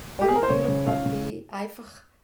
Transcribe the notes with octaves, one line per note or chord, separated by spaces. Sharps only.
G4
G#4
A#4
C5
C#3 C#5
C#3
C#3 F5
C#3